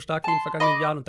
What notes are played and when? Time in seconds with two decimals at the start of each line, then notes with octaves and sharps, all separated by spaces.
0.24 A5 C6
0.60 D#5 B5 C6 D6